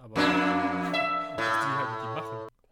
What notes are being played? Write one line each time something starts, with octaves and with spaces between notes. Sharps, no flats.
F2 A#3 D4
E5
A2